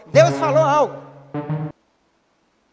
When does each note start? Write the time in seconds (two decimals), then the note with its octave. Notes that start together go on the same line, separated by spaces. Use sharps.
0.14 C#3
1.34 D3
1.49 D#3